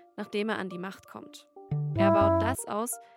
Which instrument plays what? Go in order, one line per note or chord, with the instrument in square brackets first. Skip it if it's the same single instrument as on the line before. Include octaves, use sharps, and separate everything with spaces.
[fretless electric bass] D3
[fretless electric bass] G#2 G3 [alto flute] E4
[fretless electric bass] F#2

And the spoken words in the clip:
nachdem er an die Macht kommt. Er baut das aus,